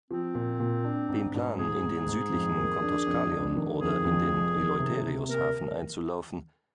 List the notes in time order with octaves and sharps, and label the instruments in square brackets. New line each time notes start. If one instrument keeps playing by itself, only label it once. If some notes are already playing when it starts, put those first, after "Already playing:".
[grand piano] F3 [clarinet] C4
[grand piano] A#2
A#2
D4
G#2
G#2
[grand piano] G#2 [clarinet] G#4
[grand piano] G#2
G#2
F2
A#3
D4
F2
D4
D#3
[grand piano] F2 [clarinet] G#4
[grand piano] F2
F1
D#3
C3
C3
[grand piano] A#3 [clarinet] A#4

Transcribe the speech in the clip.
Den Plan, in den südlichen Kontoskalion oder in den Eleutherios-Hafen einzulaufen,